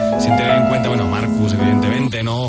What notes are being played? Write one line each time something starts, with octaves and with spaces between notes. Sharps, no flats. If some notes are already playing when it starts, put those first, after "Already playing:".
Already playing: A2 D5 E5
G#3 B3 G#5
F5
A2 E5
G#3 B3
A2
G#3 B3